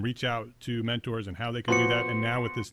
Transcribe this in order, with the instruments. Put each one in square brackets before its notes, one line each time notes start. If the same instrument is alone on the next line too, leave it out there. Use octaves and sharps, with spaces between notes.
[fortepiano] F3 B3 F#4 [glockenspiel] C6 C#7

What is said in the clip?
reach out to mentors and how they can do that. And now with this